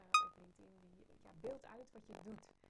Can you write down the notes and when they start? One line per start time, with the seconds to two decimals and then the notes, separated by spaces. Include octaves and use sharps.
0.14 D#6